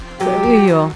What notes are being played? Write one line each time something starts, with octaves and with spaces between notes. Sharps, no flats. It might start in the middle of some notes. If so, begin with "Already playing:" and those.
F#3 G4